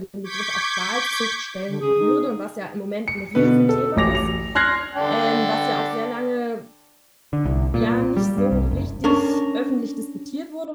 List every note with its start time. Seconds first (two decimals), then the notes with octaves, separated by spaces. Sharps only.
0.22 C#6 D6 G6 G#6 B6
1.68 D3
1.81 C#3 G#4
1.98 D#4
3.08 C#7
3.35 B2 D3 B3 B4
3.69 A4
3.96 D1 A1 D6 A#6 F7
4.15 F7
4.55 C6 F6 F#6 G#6 A#6 C7
4.95 D3 D4 G5
7.33 D3
7.45 C2
7.74 A#2
8.17 G3
8.38 G2
8.52 C2
8.71 F#1
9.04 C#4 D4 A#4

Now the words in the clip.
den Begriff auch Qualzucht stellen würde und was ja im Moment ein Riesenthema ist, ähm, was ja auch sehr lange ja nicht so richtig öffentlich diskutiert wurde,